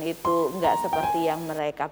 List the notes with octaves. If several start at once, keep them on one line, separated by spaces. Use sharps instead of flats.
C6
A#5
G5
G#5